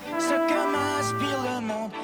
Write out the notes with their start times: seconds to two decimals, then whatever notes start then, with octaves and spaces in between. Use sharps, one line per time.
0.12 E4
0.55 G4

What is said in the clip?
ce que m'inspire le monde.